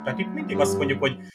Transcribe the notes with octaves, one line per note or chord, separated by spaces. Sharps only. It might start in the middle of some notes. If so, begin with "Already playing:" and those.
Already playing: D2
F#3
C#2
G2
F#3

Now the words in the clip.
Tehát itt mindig azt mondjuk, hogy